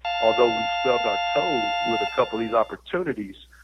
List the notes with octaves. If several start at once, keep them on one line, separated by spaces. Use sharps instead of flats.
F5 A5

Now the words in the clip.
Although we've stubbed our toe with a couple of these opportunities,